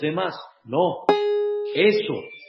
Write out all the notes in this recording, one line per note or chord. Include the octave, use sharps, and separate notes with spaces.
G#4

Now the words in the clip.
demás. No, eso,